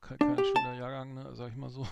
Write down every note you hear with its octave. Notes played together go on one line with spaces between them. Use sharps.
D4
G4
A5